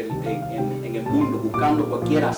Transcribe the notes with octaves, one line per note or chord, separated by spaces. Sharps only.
C3 D#3 G3 A5
F5
F5
C3 G3 G5
A2 G3 A5
C6
A#2 G3 D6
A#2 F3